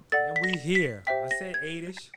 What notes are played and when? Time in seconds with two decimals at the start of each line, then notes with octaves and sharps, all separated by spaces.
0.12 A4 D5 F#5 A6
0.36 B6
0.44 A#6
0.75 B6
1.07 G4 C5 E5 G5 B6
1.31 A#6
1.54 G#6